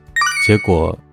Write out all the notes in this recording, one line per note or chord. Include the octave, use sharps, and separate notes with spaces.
A#6
D6
F#6
D7
C#7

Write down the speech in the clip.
结果